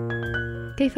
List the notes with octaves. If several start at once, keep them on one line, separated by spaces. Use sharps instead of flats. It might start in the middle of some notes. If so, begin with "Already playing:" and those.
Already playing: A#2
G#6
G6
F#6